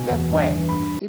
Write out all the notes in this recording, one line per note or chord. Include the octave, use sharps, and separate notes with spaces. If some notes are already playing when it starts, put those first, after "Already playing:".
Already playing: B2 G#5
E2
G2
E3
G2 B5